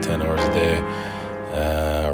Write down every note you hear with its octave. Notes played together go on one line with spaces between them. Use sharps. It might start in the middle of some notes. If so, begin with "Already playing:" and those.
Already playing: G#2 E3 G3
G2 E3 G#3 G#4 C5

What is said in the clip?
10 hours a day uh,